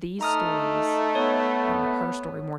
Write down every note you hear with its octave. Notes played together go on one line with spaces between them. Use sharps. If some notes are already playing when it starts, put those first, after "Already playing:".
A3 D#4 A#5 D#6 F6
B3 C#5